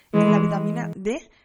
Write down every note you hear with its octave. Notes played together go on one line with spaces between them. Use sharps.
E3 G#3